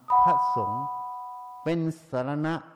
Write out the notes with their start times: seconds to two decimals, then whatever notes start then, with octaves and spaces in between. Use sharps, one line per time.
0.08 F#5 B5 D#6